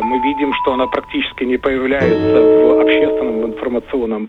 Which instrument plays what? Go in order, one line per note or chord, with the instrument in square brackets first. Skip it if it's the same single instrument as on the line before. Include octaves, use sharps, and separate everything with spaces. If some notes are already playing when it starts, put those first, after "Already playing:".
[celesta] A5
B5
[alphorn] D#4 [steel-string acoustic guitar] F#4 A4 C#5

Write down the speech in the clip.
Мы видим, что она практически не появляется в общественном информационном